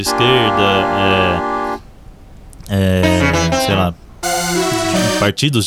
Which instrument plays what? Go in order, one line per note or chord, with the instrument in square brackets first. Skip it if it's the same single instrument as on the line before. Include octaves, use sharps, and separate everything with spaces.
[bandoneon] A#3 D4 F4 G4 G#5
[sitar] D#4
C#3
E3
C4
E2
[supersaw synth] F3 F5 F#5 F#6 C7
E4 F#4 E5
F#3 D#4 D5 G6